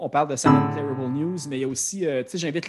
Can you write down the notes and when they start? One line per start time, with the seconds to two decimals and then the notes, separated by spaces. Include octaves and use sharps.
0.46 A2 D3 G#4 B5 E6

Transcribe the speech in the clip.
on parle de Sam and Terrible News, mais il y a aussi, tu sais, j'invite